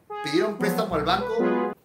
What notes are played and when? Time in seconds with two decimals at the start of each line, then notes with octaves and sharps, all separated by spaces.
0.10 G#4
0.59 F3 F#3 B3
0.90 B1
1.20 B4
1.38 F#3 G#3 B3 F4 G#4 B4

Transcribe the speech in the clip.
pidieron préstamo al banco,